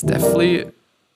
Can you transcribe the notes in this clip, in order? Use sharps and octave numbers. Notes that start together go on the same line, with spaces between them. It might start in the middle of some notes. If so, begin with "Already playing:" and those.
F2 C3 E3 G3
A#4 D5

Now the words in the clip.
definitely.